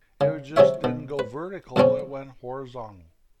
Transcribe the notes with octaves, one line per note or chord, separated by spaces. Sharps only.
C#3
C3 F#3 G#4 C#5 E5
B2
B4
F2 B2 F#3 C4 C#4